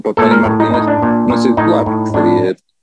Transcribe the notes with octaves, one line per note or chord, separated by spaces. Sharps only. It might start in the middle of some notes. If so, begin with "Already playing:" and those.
A#2 A4
A#4
A2
D#4
A2 D#4
D4
A#2
A#2
A2 D#4
A2
A2 D4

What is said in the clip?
para o Tony Martínez não ser titular, porque seria